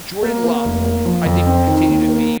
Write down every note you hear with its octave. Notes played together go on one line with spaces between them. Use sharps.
A#3
A#3
F1
A#3
F3
F2
C4
D#3
D#2
A#3